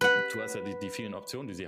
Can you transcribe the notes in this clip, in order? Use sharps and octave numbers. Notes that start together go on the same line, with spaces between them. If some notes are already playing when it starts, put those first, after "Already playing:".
B4 F#5